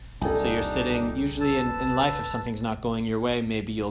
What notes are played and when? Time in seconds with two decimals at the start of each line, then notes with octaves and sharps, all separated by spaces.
0.21 C2 F2 D4 D#4 A4 G5 G#5
1.40 B4 A5 E6